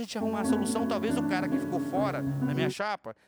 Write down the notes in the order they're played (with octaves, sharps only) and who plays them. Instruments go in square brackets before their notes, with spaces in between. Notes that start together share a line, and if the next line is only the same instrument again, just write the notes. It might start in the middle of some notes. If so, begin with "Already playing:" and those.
[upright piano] F#2 A3
C#4
F#2 B3
F#2 C#4
E3 D4
C#3
C#4
C#3
C#2 C#4
C#2
B3
F#3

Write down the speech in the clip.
a gente arrumar a solução, talvez o cara que ficou fora na minha chapa